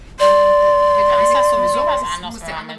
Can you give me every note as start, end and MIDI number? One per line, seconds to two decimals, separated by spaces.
0.20 1.98 74
0.20 2.15 84